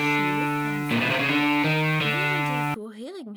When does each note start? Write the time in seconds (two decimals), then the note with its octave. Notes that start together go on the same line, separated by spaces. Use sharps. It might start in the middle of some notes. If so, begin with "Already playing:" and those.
Already playing: D3
0.91 A#2
1.01 B2
1.10 C3
1.19 C#3
1.29 D3
1.64 D#3
2.01 D3